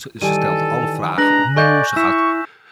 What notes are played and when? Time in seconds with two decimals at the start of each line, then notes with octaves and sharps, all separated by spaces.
0.21 D#3 E3 G3 A4 G#5 D#7
1.18 G#3 D4 B4 A#5 F#6 A#6 F#7
1.56 A4 D5 D#5 F5 G#5 C#6 G6
1.96 E4 C#6 E6 B6 E7